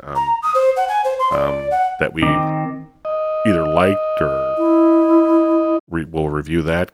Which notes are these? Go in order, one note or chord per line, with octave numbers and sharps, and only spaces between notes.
A#5
D#6
C5
F#5
G#5
C5
C6
D5
F#5
D#3 C4 D#5 D6
D#5
E4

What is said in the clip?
Um, um, that we either liked or re- we'll review that.